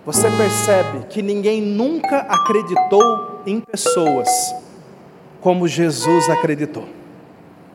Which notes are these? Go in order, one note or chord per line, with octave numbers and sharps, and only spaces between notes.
A2 G3 A3 G#4
G5
D6
C6
F#5
D6
B4
F#5
F#5
B4 A#5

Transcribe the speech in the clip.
você percebe que ninguém nunca acreditou em pessoas como Jesus acreditou.